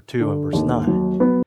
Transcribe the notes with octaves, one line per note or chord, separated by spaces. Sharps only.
D3
D#2
F#3
B3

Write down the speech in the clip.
2 and verse 9.